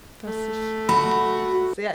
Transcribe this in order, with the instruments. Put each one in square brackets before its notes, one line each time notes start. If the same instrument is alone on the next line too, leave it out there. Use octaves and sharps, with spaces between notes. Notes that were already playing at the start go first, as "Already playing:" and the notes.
[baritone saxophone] A3
[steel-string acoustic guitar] F#4 [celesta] B5